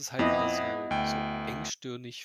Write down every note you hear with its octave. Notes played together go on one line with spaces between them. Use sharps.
F2 B3 E4 D#5
D2 G5